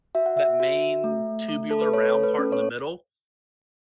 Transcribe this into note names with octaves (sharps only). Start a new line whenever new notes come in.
F#4 E5
F#5
E5
F#4
A3
A3
A4
B4
A4 C#5
B4
C#4
C#5